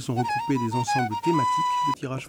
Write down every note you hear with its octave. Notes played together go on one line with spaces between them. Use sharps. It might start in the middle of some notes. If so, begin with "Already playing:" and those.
F#5
A#5
G#5
A#5
B5
A#5
G#5
F#5
A#5
A#5
B5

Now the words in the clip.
sont regroupés des ensembles thématiques de tirages